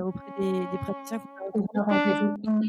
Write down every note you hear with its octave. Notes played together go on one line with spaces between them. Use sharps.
C#4
D4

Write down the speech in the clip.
Auprès des, des praticiens qu'on a rendez-vous